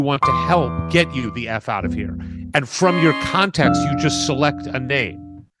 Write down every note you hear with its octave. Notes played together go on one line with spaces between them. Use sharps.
E2 C6 D6
C2 F2 F3 G#3 B3
C#4 C#5 D#5 C6
C2 F2 D4 F5 E6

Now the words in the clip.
want to help get you the f out of here? And from your context you just select a name